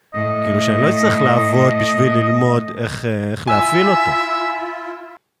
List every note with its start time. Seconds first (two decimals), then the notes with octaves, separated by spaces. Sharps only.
0.14 A2 D#5
3.47 E4 F4 E5 G#5 E6